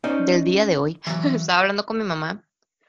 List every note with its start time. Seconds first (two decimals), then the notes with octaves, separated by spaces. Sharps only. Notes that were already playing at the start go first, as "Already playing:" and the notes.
0.04 C#4 D#4 C5 D5
1.07 E3 F#3